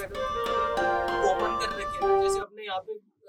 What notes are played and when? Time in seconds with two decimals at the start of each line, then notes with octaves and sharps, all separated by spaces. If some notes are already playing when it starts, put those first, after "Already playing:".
0.15 C5 D5
0.35 A#4
0.46 C5 D5
0.77 F4 G5
1.08 C6
1.39 D5
1.71 D5
2.02 G4 G5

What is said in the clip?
वैगन तो इतनी कॉमन कर रखी है ना जैसे अपने यहाँ पे